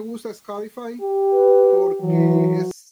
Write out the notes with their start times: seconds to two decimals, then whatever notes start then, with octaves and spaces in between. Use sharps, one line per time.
1.01 G4
1.32 B4
2.01 E3 F#3